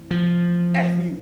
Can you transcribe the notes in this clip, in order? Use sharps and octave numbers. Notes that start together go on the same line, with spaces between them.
F3